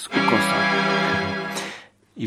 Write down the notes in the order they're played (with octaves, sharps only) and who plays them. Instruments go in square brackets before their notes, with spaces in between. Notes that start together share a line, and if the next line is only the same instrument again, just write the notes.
[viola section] E3 G3 C#4 F5 G#5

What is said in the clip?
z ukosa. I